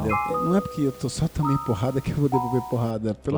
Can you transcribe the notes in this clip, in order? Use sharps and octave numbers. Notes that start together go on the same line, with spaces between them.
G#5 C6 D6 E6 C7 D#7
B4 D#6
A#5 D#6 E6
F#5 A#5 B5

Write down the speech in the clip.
Entendeu? É, Não é porque eu tô só também porrada que eu vou devolver porrada, pelo